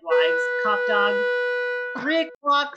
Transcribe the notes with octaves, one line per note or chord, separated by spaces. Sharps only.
B4